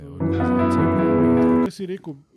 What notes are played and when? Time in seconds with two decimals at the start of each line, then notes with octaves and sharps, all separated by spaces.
0.20 F#2 E3
0.40 B3
0.59 E4
0.78 E3
0.98 E2 E4
1.18 E3
1.37 E4